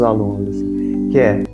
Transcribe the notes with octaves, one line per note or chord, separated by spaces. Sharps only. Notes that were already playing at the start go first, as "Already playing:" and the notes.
Already playing: B3 D4
G3
G4
D4
B3
G3
G4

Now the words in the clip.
alunos, assim, que é: